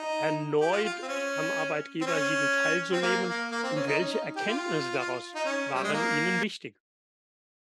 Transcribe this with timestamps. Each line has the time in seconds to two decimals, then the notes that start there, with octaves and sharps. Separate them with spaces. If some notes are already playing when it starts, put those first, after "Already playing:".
Already playing: D#4
0.60 G4
0.72 F4
0.85 F4
1.02 C4
1.08 C#4
2.01 C4
2.06 C#4
2.92 C4
3.03 A#3
3.27 A#3
3.51 A#3
3.63 C4
3.76 C#4
3.87 D#4
4.00 C#4
4.12 D#4
4.36 G4
4.48 F4
5.35 D#4
5.45 C#4
5.74 G3
5.84 G#3
5.93 A#3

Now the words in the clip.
erneut am Arbeitgebersiegel teilzunehmen und welche Erkenntnisse daraus waren Ihnen wichtig?